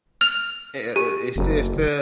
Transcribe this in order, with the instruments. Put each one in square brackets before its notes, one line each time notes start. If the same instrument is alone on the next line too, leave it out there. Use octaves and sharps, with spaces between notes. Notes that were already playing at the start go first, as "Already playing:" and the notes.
[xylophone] F6 F7
G4
[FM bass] F#1